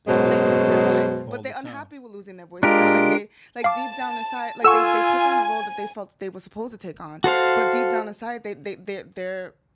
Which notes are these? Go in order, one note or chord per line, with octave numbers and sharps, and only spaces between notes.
F#2 B2 F#3 G#3 C5
G#3 D4 F4 G4 A#4
F5 A5 D6
F4 A4 F#5 G#5 C#6 E6
F#4 A4 C5 F5